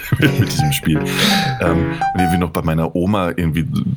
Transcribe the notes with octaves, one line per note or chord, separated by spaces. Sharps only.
C#3 F#3
G5
C#3 F#3
G5
C#3 E3
G5
F#5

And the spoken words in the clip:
mit, diesem Spiel. ähm, und irgendwie noch bei meiner Oma irgendwie